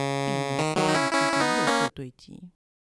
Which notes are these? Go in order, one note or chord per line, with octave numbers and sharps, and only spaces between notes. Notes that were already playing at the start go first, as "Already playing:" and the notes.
Already playing: C#3
D#3
D#3 F#3
D#4
C#4 E4
C#4 E4
C#4
B3 D#4
A#3 C#4